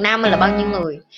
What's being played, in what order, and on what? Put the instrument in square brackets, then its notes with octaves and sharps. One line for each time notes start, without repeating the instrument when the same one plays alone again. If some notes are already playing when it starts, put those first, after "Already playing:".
[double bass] B1 [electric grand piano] G3 [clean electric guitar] B3 C#4 G#5 [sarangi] D#5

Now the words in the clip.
Nam mình là bao nhiêu người?